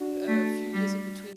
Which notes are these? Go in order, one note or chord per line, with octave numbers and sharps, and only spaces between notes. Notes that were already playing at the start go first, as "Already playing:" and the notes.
Already playing: D4 F#4
A3
G3